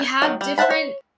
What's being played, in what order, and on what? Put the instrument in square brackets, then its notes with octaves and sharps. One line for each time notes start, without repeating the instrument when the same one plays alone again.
[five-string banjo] D#3 E3 F#3
G3
C5 E5 F#5 A5 B5
C#5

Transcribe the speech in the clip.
We have different